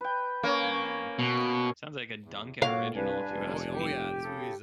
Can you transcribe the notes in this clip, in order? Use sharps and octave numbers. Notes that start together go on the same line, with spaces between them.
B4 G5
A#3 C#4 C#5
B2
E2
A#2 F#4 C#5 F5 D6
C2 G2 D4 B4 G#5
F1
G4
C#3 A4